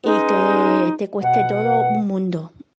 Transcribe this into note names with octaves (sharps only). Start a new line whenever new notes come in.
G#3 B3 C#4 D#4
B2 F#5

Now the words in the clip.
y que te cueste todo un mundo.